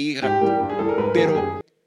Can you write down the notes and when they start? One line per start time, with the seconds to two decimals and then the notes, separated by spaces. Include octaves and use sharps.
0.22 G#2 G4
0.41 E3 G3 A#3 G4
0.60 G2
0.70 G#4
0.79 E3 G3 A4
0.89 A#4
0.97 G#2 B4
1.08 A#4
1.16 D#3 F#3 A#3 G#4
1.25 G4
1.35 F#2 G#4